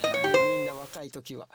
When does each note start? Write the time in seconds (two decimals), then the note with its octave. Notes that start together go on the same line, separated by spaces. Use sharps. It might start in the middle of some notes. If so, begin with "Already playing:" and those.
0.04 D#5
0.14 C#5
0.24 G4
0.34 C5